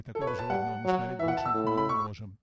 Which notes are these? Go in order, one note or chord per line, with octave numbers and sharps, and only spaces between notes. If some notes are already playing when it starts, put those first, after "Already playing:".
A4
C#5
B4
A5
G3 F#5
F#3
E3 E5
F#5
A5
E6
A2
B5
B5
C#6